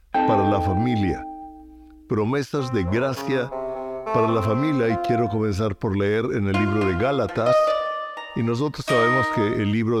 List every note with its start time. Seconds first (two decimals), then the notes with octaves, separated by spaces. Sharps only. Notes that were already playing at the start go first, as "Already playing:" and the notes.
0.14 C4 D#4 A4 G5
2.59 C4
2.87 F#2
3.17 C#3
3.51 C3
3.76 C3
4.06 A3
4.28 C4
4.90 F4
6.54 F4
6.81 F4
7.29 F3
7.46 D#5
7.67 D5
8.17 A#5
8.88 D#4 A#4 D#5